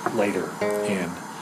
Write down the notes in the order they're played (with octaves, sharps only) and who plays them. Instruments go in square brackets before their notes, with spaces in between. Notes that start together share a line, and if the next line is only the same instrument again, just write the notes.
[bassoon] G#2 [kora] G#3